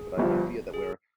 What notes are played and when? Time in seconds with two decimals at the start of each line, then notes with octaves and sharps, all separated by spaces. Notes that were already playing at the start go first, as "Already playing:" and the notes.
Already playing: G#4
0.17 G1 G2 F3
0.74 G#4